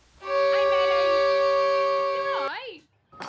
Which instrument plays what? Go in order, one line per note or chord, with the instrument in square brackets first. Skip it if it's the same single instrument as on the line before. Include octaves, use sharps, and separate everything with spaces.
[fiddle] G4 C#5